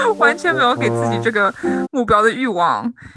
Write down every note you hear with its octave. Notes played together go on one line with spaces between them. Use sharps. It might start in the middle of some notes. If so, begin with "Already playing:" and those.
Already playing: G3 D4
A#3
C3
A#2
G3 C4 F4